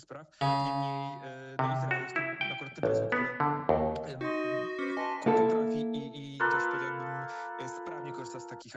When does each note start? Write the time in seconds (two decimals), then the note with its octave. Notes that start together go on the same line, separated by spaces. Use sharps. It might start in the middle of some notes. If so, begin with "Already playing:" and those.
0.41 C#3
1.59 C3
1.91 F#4
2.16 E4
2.41 G5
2.83 A1
3.12 B3
3.40 D3
3.69 D#2
4.21 D#4 F#4 D#5 C6
4.78 C#4 B4 C5 D6 C#7
4.97 B4 D#5 G#5 A5 C6 A#6
5.26 A#3 E4 A4
6.40 A#3 F4 A4 B4